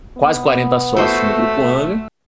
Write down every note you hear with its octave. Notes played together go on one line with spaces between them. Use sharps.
B3
A3 F#4 A4 C5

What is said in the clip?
quase 40 sócios no grupo Anga,